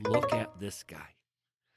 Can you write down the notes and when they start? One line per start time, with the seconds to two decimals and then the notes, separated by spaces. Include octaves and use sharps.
0.05 B4
0.14 D4
0.23 C#5
0.32 D#4